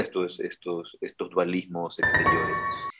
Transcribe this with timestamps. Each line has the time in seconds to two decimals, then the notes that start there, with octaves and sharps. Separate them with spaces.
2.03 A6
2.14 A#6
2.26 C#6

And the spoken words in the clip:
estos, estos, estos dualismos exteriores.